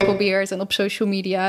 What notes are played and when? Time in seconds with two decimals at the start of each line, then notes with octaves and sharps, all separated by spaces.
0.01 G3